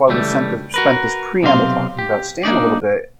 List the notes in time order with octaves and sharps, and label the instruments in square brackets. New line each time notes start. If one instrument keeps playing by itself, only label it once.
[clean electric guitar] C#2 E3 G3 A3
F#4 A#4 B4
B1 C3 C4 C#4 F5 C6
G4
A#3 D4 D#4 D5